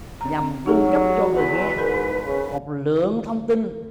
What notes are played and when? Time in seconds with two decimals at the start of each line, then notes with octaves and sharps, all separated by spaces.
0.21 C4 A#5
0.66 F#3 D#4 G4 G#4
1.35 E2 B4
1.78 G#2 A#4
2.25 C#3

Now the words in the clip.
nhằm cung cấp cho người nghe một lượng thông tin